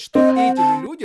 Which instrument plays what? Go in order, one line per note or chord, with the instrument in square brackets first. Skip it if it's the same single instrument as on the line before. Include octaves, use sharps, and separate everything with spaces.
[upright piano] C4 [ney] D#5
[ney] F#5
A5